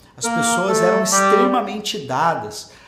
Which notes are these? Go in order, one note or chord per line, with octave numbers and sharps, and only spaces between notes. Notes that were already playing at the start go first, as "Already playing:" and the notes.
A#3 A#4
A3 A4
G3 G4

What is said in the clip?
As pessoas eram extremamente dadas